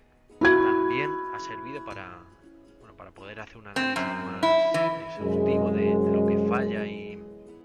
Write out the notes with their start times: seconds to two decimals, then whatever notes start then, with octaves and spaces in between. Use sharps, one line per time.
0.41 E4 F#4 G#6
3.76 C4
3.96 F#2
4.43 E4
4.74 E3
5.20 C2 F#2 G#3